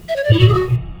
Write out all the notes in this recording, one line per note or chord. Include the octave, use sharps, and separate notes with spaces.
E5
C#5
D5
E4
F#4
G#4
F#4